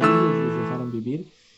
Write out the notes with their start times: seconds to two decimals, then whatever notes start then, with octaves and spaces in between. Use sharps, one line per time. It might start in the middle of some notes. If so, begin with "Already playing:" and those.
0.01 E3 A3 E6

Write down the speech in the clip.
ellos les dejaron vivir